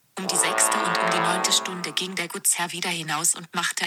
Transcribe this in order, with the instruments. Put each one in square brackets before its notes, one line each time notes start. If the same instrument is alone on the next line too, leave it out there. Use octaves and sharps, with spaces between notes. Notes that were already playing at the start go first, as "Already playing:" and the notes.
[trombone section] C2 A2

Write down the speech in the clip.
Um die sechste und um die neunte Stunde ging der Gutsherr wieder hinaus und machte